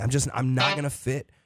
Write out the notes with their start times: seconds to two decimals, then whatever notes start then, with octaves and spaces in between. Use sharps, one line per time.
0.60 G3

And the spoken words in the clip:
I'm just I'm not going to fit.